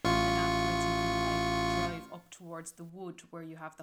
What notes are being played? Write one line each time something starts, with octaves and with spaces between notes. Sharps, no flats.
A1 F4 C#6